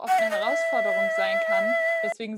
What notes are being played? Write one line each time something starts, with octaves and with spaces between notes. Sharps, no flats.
F#5
E5
D#5
E5